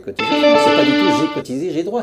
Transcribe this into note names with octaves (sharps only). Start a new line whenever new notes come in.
A4
D4
D5
A4
D4